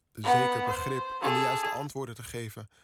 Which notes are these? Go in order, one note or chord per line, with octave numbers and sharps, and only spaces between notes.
B3 F#5
C5
G#4 A4